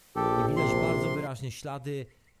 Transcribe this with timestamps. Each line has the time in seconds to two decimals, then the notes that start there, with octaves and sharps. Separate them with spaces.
0.16 A#1 G4 A4
0.57 C3 C6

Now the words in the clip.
I widać bardzo wyraźnie ślady